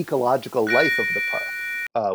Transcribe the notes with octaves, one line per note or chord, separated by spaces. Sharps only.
F#6 A#6 D7